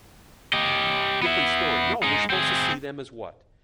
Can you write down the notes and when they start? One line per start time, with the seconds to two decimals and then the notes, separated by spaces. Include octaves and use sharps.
0.53 G4 D#5
1.22 B3 E4
2.03 G#3 D#4
2.30 C4 G#4